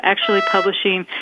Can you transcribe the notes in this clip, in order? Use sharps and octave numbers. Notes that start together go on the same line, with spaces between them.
E5